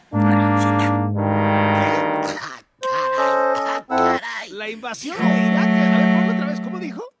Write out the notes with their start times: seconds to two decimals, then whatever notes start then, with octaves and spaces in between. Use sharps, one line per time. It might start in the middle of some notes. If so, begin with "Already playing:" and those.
0.13 G#2 A#3 D4
1.16 D2 G2 D#3
2.83 C5
3.17 C#4 A4 D#5
3.91 F2 C4 E4 A4 F#5 E6
5.15 F#3 A3